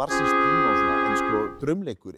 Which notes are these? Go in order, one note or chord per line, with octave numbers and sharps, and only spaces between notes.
C4 C#4 F4 G4 G#4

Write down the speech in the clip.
barsins tíma og svona, en sko drömleikur